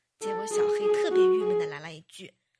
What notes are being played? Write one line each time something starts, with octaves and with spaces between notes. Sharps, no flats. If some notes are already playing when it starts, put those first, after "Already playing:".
A4
G#4
G#4
F#4
G#4